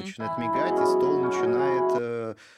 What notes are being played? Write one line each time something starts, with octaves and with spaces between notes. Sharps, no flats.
E3 E4
E3
F#2 G#3
F#2 B3
C#4
F#3
F#3
B2 C#4
F#4
B2
G#4
E3 G#4
E3